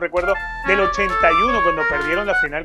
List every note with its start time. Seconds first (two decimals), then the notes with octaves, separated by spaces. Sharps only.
0.22 F5
0.35 A5
0.65 C#4
0.81 D5
0.95 C#5
1.10 A4
1.30 D6
1.48 C#5
1.78 A#4
1.92 F4
2.32 F#5